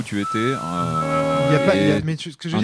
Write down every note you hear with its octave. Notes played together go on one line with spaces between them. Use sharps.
E6
C#4 C#5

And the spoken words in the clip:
où tu étais. euh, Il y a pas, il y a- et- mais tu- ce que je veux